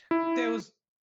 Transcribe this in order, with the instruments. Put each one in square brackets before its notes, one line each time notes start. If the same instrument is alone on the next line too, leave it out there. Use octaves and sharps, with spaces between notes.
[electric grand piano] E4